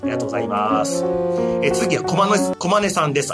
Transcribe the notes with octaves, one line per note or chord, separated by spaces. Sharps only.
B2 C#4
A#2
A#3
G#3
F3 C#4
D#3
F3
F#4
A#3
F#4
F#3 F#4
C#4